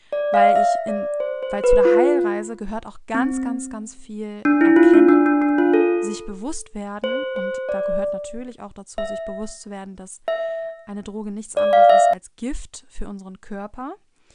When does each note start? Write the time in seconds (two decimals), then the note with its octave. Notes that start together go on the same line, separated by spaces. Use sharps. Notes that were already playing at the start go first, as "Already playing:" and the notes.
0.13 D5
0.34 F5
0.56 E5
0.88 D5
1.20 C5
1.43 C5
1.64 B4
1.85 F4
3.14 C4
4.45 D4
4.61 E4
4.76 F4
4.94 D4
5.09 D4
5.26 D4
5.42 D4
5.58 F4
5.74 A4
7.04 C5
7.36 C5
7.69 D5
8.98 E5
10.28 E5
11.57 D5
11.73 F5
11.90 E5